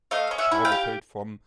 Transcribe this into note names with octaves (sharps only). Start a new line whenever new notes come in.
A3 D#5 F5
C#4
E5 F#5
E4
F5 G5
G4